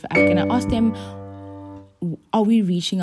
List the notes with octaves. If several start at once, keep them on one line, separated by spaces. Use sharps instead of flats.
G2 B4 D5 C#7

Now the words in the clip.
for africa and i asked them are we reaching